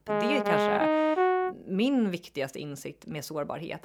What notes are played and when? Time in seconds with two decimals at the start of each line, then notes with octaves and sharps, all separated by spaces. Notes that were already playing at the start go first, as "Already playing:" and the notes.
0.08 G#3
0.44 G#3
0.80 D#4
1.16 F#4